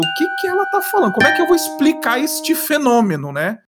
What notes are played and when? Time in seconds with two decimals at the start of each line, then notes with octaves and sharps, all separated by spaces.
0.03 G5 F#6 F7
1.20 D#4 G5 A6 A#6